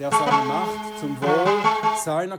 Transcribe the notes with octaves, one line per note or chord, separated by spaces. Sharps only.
G#3
A#3
G#3
G3
F3
G3
G#3
G#3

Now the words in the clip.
der seine Macht zum Wohl seiner